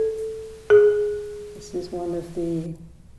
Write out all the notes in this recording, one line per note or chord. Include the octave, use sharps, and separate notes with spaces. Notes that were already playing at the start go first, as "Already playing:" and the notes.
Already playing: A4
G#4